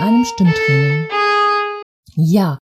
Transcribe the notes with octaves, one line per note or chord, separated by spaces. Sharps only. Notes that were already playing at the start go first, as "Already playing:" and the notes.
Already playing: A#4
A4
G#4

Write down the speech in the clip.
einem Stimmtraining. Ja,